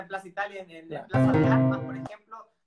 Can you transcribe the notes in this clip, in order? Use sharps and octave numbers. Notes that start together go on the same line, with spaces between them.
C3
E3
D#3
C3